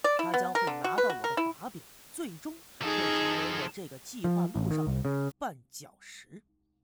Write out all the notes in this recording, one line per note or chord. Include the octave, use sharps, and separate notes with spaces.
D5
E4
B3
A#4
D3
F#4
B4
F#4
A#4
E4
F3 D#4 G#4 A4
F3
A1
D#3
C2
C#3